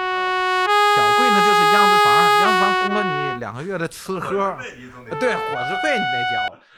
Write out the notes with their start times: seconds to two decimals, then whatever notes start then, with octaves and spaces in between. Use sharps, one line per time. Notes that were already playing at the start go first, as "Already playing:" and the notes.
Already playing: F#4
0.68 G#4
2.45 F#4
2.89 F#4
5.10 A4
5.54 F#5